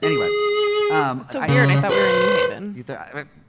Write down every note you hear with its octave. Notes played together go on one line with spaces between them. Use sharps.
G#4
C#3
B4 C5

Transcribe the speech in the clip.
Anyway, um, so I- weird. I thought we were in New Haven. you th-